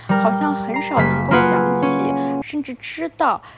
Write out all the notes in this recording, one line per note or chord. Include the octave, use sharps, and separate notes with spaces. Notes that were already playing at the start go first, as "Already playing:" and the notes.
G3 A#4
A#5 C7
F#1 A#3 B6
A#3 F4 G#4 B4 F#5
C#4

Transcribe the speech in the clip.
好像很少能够想起，甚至知道